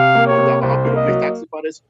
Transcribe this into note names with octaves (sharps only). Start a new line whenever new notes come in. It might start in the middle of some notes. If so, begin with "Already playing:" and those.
Already playing: C3 F5
A#3
C#5
C3
C2 C5
A#3
D#5
F#3